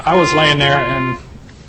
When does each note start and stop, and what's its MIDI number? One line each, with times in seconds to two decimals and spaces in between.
0.10 0.52 65
0.62 1.14 65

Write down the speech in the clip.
I was laying there, and